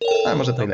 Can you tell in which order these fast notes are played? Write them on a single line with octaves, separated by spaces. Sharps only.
A#4 C#5 G5 A4 E5